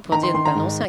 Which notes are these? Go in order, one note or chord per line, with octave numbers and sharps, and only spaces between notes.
D#3 A#5
C6
D#3 C6
A#5
G#2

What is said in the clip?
pour dire, ben non, c'est un